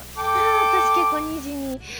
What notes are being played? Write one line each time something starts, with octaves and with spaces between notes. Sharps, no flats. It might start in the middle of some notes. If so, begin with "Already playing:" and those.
A4 G5 D6